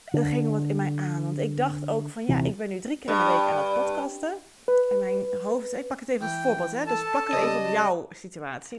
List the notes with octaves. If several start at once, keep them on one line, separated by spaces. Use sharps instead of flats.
D3
D#1 C3 E3
G2
B4
E3 G5
A4 A5
C#3 G3 C#4 D#5